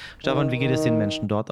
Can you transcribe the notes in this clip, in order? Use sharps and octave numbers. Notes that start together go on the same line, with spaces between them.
D#3
D#3